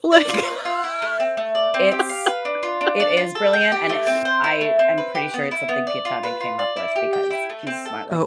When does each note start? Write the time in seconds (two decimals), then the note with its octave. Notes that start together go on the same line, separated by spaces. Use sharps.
0.12 D5
0.29 F4
0.48 B4
0.65 F4
0.84 E4
1.02 A3
1.20 C4
1.37 A3
1.55 D5
1.74 C4
1.92 G4
2.09 F5
2.27 B4
2.45 D4
2.63 F4
2.81 D4
3.00 D5
3.17 F4
3.35 A4
3.53 G5
3.72 G4
3.89 A3
4.07 C4
4.25 C5
4.44 E4
4.61 A3
4.79 C4
4.98 B4
5.15 G4
5.34 B3
5.51 E4
5.69 B3
5.87 D5
6.05 F4
6.23 B4
6.41 F4
6.59 D5
6.76 E4
6.96 G4
7.13 G5
7.31 E4
7.50 A3
7.67 C4
7.85 A4